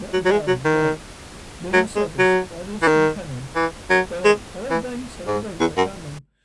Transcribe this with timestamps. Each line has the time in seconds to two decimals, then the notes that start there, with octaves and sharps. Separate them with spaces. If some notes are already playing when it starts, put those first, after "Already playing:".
0.13 F#3
0.25 F#3
0.32 G#3
0.48 F#3
0.65 D#3
1.73 F#3
1.96 G#3
2.19 F#3
2.82 E3
2.88 D#3
3.56 E3
3.90 F#3
4.25 G#3
4.70 E3
5.27 G#2
5.60 E2
5.77 F#2